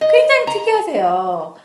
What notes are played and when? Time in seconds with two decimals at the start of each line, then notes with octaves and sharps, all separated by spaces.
0.01 D#5
0.47 A#5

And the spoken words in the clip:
굉장히 특이하세요.